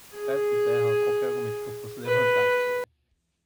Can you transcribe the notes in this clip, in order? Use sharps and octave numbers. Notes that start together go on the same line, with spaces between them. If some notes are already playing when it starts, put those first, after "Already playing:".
G#4
B4